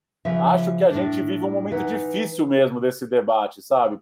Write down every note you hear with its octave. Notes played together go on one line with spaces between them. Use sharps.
C#3 F3 E5
A2 D4
E3 D#4 B4 F#5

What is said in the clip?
Acho que a gente vive um momento difícil mesmo desse debate, sabe?